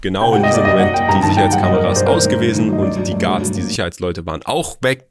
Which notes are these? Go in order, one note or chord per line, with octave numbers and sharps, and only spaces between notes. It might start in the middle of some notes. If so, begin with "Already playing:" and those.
C3 G5
G3 F#5
D#5
A#3 D5
F#2 D#5
F#3 F#5
A#3 G5
G2 A#5
D#3 A5
F#3 G5
G2 F#5
F#3 D#5
A#4
A#3 D5
G2 C5
D#3 A#4
C5
A3
G2
D#3
F#3 D#5
G2 D5
F#3
A3
G2
F#3
A#3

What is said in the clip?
genau in diesem Moment die Sicherheitskameras ausgewiesen und die Guards, die Sicherheitsleute waren auch weg.